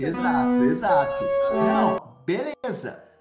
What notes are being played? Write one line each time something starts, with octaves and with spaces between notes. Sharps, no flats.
B3
C#5
A3 G4